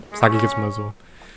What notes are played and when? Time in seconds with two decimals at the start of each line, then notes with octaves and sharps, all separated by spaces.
0.12 G#3
0.20 A3
0.29 C#4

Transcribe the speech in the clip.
Sage ich jetzt mal so.